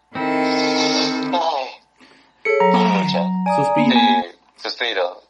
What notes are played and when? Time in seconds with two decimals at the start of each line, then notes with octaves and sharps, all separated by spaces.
0.15 D#3 C4 E4 A4
2.45 G#4 A4 C#5 C#7
2.60 F#3 A#5
3.46 D5 G#5 A#5 D#6
3.77 A#3 B3
3.96 G#5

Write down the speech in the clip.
Ay, Ay, suspiro. sí, suspiro.